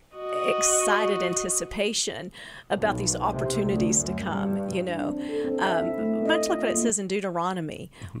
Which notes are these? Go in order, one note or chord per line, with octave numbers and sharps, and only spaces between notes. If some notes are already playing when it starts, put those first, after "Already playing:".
F#4 D#5
B1
C3
D2
F#2
G2
D4
C4
A4
C4
E5
E4
A3
D#5
F4
A#3